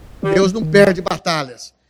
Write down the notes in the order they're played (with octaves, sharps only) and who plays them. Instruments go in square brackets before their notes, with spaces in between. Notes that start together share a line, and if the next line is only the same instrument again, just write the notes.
[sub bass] D#3 [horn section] G3
[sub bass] F3
D#3
[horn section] G#3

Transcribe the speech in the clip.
Deus não perde batalhas.